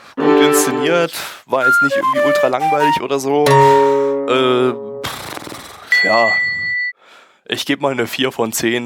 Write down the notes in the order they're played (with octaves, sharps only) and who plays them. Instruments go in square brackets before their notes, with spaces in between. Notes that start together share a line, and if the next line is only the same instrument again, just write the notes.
[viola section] D3 G4 A4
[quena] F6
C#5
C6
D5
G5
A#5
[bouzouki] C#3 A#5
[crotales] B6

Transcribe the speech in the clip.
gut inszeniert. War jetzt nicht irgendwie ultra langweilig oder so. Äh, pff, ja, ich gebe mal eine 4 von 10.